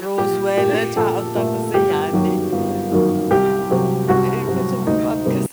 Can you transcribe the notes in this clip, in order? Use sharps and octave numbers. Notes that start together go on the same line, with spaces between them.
A#1 G4
A#2 A3 G4
A#1 A4
A#2 A3
G1 G4
F#2 D#3 F#3 A#3
G1
F#2 D#3 F#3 A#3
C2 G4
C3 F#3
C2 F#4
C3 F#3
D2 D#4
C3 G3 A#3